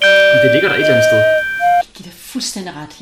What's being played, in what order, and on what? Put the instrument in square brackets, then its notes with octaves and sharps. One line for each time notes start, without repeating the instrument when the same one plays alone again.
[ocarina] D5 [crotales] G6 D7 G7
[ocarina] D#5
F5